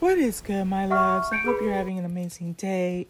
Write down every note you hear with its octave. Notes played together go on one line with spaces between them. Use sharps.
G4 E5 F#5 C#6 F6
G6 C#7 D7
G#4 B4 B5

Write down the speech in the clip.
What is good, my loves? I hope you're having an amazing day.